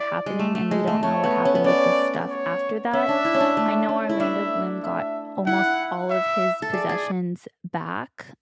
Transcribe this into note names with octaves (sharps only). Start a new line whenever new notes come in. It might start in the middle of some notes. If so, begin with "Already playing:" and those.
Already playing: E4 D5
G#3
A3
A3
G#3
A3
A3 C#5
B3
C#4
B3
C#4 D5
C#5
C#4 E5
D4
E4
C#4
D4
A3
C#4
E4
D4 E5
E5
E4 F#5
E5
A4
G#4 D5
G#4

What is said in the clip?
happening, and we don't know what happened with this stuff after that. I know Orlando Bloom got almost all of his possessions back.